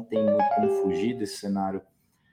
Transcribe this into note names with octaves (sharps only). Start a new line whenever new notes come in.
C#5
D5
G#5
F5
G4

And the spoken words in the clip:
tem muito como fugir desse cenário